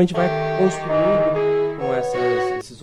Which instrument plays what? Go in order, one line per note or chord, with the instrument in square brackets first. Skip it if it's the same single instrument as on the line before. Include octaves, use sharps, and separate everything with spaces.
[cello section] D#3 [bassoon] A3 [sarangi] G4
[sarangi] E3 [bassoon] D#4
[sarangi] E4 [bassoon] G#4
[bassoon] B3 [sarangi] C#5
[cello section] F#4 [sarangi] C#5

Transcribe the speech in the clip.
a gente vai construindo com essas, esses